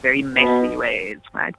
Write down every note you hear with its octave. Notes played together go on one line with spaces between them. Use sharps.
B2 B3